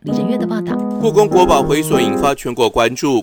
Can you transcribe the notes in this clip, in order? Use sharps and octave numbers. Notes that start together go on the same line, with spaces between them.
G#3 B3
F3
G#3 B3
D#3
G3 C4 F4 G#4
D#3
G3 C4 F4 G#4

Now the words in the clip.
李仁月的报道：故宫国宝毁损引发全国关注。